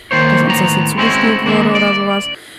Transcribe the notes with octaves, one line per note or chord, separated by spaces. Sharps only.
D#3 A#3 C5 C#5
A2 D#3 B3 A#5
G#3 C4 C#4 D#4 E4 F#4
D#2 A#3 D4 E5
D5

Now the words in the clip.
dass uns das hier zugespielt wurde oder sowas.